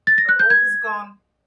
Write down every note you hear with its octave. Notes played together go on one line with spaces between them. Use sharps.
A6
A#6
F#6
G6
G#6